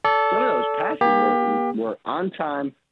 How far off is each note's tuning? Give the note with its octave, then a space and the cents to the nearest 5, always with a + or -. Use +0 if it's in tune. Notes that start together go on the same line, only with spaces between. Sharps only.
A4 -5 D5 -35
A#3 +40 G4 +25